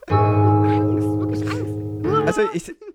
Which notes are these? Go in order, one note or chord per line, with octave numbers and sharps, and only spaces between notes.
D#1 G#2 G#5 C#6 E6
D2